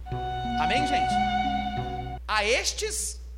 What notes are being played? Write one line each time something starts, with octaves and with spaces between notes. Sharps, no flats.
B2 F#5
A#3
B2
G#3
C#4
B2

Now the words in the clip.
Amém, gente? A estes